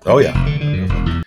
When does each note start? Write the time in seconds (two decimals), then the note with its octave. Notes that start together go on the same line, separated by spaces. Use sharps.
0.08 F3
0.21 B2
0.35 F1
0.46 D3
0.61 D3
0.73 F#2
0.89 E1
1.06 E2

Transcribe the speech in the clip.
Oh yeah, definitely